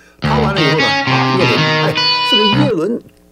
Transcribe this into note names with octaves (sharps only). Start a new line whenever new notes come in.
D2
D#3
C#4
C3
B2
D#3
B4
C2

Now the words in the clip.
他完了以后呢，啊，叶伦，哎，这个叶伦，